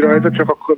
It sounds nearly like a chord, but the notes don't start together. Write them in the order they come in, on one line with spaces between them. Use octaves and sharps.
A3 F#3 G3 C3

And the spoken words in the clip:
rajza, csak akkor